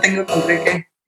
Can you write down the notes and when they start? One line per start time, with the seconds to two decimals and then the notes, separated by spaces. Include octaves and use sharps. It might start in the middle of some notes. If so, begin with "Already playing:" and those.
Already playing: G3 C#4 F4
0.28 G2 E3 G3 C#4 F4 G#4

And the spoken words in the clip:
tengo contra qué